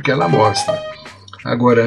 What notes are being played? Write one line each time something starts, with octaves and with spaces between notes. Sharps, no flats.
G5
G4
G5
G#5
D#5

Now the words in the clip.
que ela mostra. Agora,